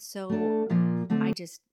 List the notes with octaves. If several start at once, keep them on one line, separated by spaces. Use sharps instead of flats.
A3 D4 A4
A#2 F3 A#3 F4
D3 A3 C4